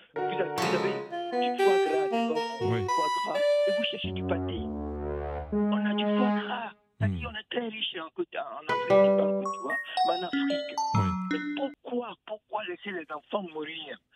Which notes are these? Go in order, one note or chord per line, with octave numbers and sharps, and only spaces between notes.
D3 F#4 A#4
C#3 F3 G#3 A4 C#6
F4
B3
G4
G4
A#3
A#4
F#4
B5
D5
F#2
D2
G#3
B4
G3
C#6
A#6
F#5
C#4
D5
A5
F#3
D4